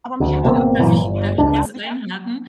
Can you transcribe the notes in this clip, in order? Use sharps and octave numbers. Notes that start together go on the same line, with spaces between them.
D2
G#1 B2 A#3 C4
G2 A#2 E3 F#3
G1
C#2 D4